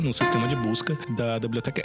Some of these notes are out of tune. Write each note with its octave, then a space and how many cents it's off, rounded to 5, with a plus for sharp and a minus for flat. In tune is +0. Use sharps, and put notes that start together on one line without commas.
F4 +15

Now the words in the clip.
No sistema de busca da, da biblioteca.